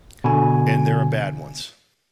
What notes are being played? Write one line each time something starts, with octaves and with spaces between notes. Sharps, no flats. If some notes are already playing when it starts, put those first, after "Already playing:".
B2 D3 G#5